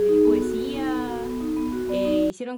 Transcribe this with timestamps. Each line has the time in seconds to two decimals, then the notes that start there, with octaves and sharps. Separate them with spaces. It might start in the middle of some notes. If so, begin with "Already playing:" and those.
Already playing: G#4
0.09 D#4
0.25 B3 A4
0.42 F#4
0.58 B3
0.75 D#4
0.91 B3
1.07 F#4
1.24 B3
1.41 D#4
1.57 B3
1.72 F#4
1.89 B3 D5
2.05 D#4